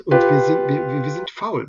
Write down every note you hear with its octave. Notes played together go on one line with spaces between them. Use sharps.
F4 G4 B4